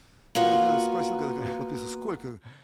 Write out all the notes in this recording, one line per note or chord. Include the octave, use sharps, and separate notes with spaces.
A#3 B3 F4 F#4